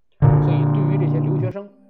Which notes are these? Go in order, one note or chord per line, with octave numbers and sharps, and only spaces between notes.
A#2 D3